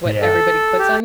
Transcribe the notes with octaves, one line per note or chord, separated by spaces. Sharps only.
A4
G4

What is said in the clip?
what yeah. everybody puts on